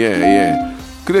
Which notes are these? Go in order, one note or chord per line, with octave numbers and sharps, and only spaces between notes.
D4
F5
C4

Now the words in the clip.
예. 근데